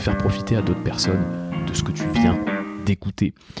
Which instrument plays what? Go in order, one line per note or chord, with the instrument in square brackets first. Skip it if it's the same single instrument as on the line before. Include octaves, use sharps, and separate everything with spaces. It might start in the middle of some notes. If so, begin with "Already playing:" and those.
Already playing: [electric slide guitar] C3 G3 C4 G4 C5
[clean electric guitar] G2
[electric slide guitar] A#2 F3 A#3 D#4
[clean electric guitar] F2
[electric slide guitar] D#3 G#3 C#4 F4
[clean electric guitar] G#2
A#2
G#2
[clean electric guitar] G2 [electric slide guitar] G#3 D#4 G4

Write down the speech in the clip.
faire profiter à d'autres personnes de ce que tu viens d'écouter.